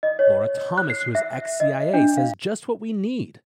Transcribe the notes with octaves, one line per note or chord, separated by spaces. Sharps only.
D#5
C#5
F#6
C7
E5
D#5
D4
F5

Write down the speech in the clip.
Laura Thomas, who is ex CIA, says just what we need